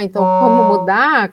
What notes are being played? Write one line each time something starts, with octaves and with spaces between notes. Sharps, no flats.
F#3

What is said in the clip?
Então, como mudar?